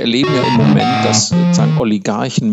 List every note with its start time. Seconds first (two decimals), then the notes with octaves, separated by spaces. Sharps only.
0.24 F#4 D#5
0.43 C2 A#5
0.59 C#2 D3
0.80 A2 F#5
1.32 F3
1.59 D#3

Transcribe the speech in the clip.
erleben ja im Moment, dass sozusagen Oligarchen